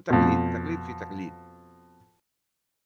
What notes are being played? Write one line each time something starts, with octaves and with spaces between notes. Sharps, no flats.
F2 B2